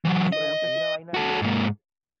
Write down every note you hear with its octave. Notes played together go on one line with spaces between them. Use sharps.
E3 F#3
D#5
F#4 A4
G#2 A#3